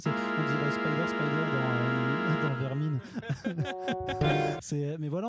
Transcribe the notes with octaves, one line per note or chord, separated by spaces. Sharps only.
G#3 A#3 E4 F4
F#3 F#4
D3 D#3 G3 F4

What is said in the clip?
C'est, on dirait Spider, Spider dans, euh, dans Vermine. c'est, mais voilà.